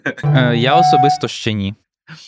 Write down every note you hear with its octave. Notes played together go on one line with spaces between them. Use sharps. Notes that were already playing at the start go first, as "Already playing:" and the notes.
D3 E3 G5
F#5